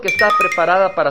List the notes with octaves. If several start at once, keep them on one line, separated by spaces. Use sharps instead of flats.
D7
A#6
D#6
D#7
C7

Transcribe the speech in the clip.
que está preparada para